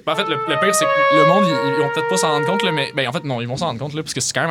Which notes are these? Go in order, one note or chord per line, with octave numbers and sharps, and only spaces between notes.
A4
D#5
C#5
A#4
A#4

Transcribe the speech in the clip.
ben, en fait, le, le pire, c'est que le monde, ils, ils vont peut-être pas s'en rendre compte, là, mais. Ben, en fait, non, ils vont s'en rendre compte, là, parce que c'est quand même